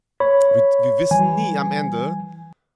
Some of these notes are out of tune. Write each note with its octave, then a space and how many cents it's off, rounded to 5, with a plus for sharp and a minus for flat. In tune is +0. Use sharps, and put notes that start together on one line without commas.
C#5 +0 B5 +0
E3 +0 G3 -15 G#5 +0